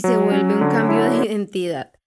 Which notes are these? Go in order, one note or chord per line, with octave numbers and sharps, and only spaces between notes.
F#3
C#4
D3
E4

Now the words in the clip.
se vuelve un cambio de identidad,